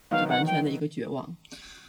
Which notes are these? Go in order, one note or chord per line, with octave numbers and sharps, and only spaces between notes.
D#3 F#3 B3 D#4 F5
F#5
G5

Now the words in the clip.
就完全的一个绝望？